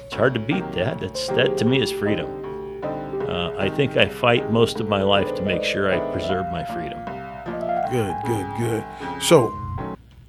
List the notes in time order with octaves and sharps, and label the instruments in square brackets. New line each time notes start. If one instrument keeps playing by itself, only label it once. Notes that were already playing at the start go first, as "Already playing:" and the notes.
Already playing: [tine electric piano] C#5
[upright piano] D2
C3 D#3 F#3 A#3
D2
[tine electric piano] C5
[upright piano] C3 D#3 F#3 A#3 [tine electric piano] G4
[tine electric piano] G#4
[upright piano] D2 [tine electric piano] G4
[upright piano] D3 G3 C4 D#4
D2
D3 G3 C4 D#4
[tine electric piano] G4
[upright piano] C2 [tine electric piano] G#4
[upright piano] C3 D#3 G#3
C2
C3 D#3 G#3
[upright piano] G#2 [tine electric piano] A4
[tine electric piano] B4
[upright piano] D#3 G#3 B3 D4
[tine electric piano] C5
D#5
[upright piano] G#2 [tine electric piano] D5
[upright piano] D#3 G#3 B3 D4 [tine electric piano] E5
[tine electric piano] E5
[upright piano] C2 [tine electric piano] F5
[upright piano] A#2 F3
C2
A#2 F3
[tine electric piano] D#5
E5
F5
F#5
[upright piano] G1 [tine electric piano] G5
[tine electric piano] G#5
[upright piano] F2 C#3
G1
F2 C#3
[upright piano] G#2 [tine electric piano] C6
[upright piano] D#3 F#3 A3 C#4